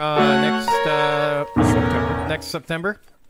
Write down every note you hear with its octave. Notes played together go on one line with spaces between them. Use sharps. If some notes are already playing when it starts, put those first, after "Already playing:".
A3 F#4 A4 C#5 F#5
A#4 C#5 A#5
B1 E2 A2 C#4 A#4